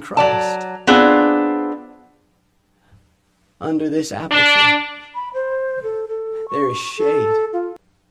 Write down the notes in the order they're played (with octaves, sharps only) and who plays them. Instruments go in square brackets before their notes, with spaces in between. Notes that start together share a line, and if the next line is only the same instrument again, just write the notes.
[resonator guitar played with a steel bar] F#3 D5 A5
B3 C4 D4 F4 G#4
[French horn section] D4
[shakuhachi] B5
C5
A4
A4
C#6
A4
F4